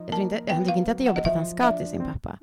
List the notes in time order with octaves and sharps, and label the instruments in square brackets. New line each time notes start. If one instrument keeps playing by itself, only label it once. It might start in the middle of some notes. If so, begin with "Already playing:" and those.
Already playing: [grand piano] F3 D#4
[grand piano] A#3 [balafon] A5
[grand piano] B3 [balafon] G5
[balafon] F5
[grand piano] F#3
[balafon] F#5
D#5
[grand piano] F3 [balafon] E5
[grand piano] D4 [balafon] E5
[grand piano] C4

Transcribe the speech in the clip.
Jag tror inte, han tycker inte att det är jobbigt att han ska till sin pappa.